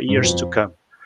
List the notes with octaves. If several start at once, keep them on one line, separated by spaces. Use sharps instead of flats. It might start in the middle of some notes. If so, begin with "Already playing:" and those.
G#2
B2
F2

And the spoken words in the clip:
years to come.